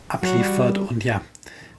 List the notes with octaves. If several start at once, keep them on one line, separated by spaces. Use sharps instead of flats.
F#3 F#4
G3